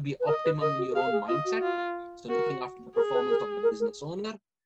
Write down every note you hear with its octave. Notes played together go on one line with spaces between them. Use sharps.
B4
A#4 D#5
B4
A#4 D#5
F#4
A#4
G#4 F5
A#4
G#4
F4 D#5
F#4
F4
F#4 A#4
G#4 A#4
B4
A#4
A#4
A#4